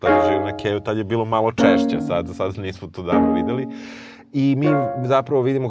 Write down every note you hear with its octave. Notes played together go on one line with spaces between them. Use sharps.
D#4 G#4 C#5 F5
A#3 C#4 A#4 C#5 F5
A#3 C#4 G#4 D#5
F4 C#5 F5